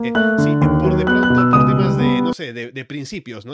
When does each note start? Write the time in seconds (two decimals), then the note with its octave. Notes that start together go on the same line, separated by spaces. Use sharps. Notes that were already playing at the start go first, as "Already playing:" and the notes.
Already playing: A#3
0.15 A3 F#6
0.38 D3
0.61 D#2
0.84 F#3
1.07 B3 F#6
1.23 F#6
1.30 B2
1.38 E6
1.53 C#2 D#6
1.76 G3
1.99 B3